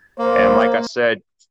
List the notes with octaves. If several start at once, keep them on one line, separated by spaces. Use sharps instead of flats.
A#3 C5